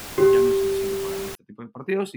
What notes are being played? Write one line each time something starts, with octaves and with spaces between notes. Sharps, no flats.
G4